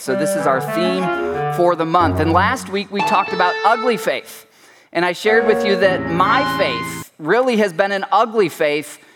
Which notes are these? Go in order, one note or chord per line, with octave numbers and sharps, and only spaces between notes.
G3
E3
D3
A3
C#4
F4
E2
D3
F#2
A5
A4
A#3 A#4 B4 C#5 F#5 C#7
E2 A2 C3 C#4 A#6
C6 F#6 A#6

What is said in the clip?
So, this is our theme for the month. And last week we talked about ugly faith. And I shared with you that my faith really has been an ugly faith